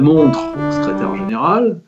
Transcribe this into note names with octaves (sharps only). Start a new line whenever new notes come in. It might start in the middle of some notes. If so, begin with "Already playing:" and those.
E4
D3 D4
G3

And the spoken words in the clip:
montre au secrétaire général,